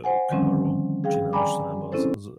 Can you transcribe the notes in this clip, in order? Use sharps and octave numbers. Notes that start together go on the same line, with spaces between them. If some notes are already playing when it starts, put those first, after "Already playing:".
C5 F#5 G#5
D3 D#3 F3 G3 C4 C#4
G#4 F5 G5
D5 G5 G#5 A#5 B5 D6
C4 C#4 E4 A4 C5